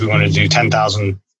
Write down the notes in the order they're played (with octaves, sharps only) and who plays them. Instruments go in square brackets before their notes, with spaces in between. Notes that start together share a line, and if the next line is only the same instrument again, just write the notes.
[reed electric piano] D#3